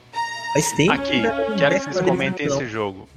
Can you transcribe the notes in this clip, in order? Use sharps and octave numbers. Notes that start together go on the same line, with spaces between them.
A#5
C#4
F#3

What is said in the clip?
Faz tempo. Aqui, que quero que vocês comentem esse jogo.